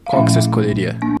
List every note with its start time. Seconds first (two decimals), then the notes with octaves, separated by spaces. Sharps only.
0.06 F5
0.12 A#2 F3 A3 C#4 E4 E5
1.02 A#3 D4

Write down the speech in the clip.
qual que você escolheria?